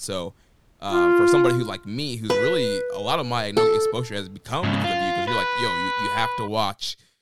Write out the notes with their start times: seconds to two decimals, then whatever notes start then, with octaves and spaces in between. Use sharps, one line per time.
0.91 F4
2.30 B4
3.57 A4
4.63 G#2 C#3
4.84 F4
5.28 B4